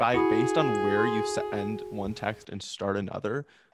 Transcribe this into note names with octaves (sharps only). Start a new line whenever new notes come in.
E4 F#4 G#4 B5 D#6 C#7
A4 C6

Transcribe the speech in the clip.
by based on where you s- end one text and start another